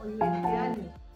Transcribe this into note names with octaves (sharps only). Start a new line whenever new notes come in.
F3 F5 G#5
F#5 A5
A3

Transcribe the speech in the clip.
o 20 años.